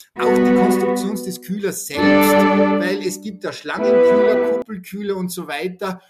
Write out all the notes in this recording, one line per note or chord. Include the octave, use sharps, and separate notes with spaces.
G3 B3 F#4
G3 D4 A4 D5
B3 E4 G4 B4